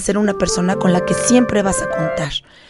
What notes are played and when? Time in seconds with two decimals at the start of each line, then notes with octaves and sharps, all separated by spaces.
0.25 G4
0.48 A4
0.72 D3 G3 A#3 C5
0.83 D5
0.95 C5
1.08 D5
1.19 D5
1.67 C5
1.78 D5
1.91 E5
2.02 F5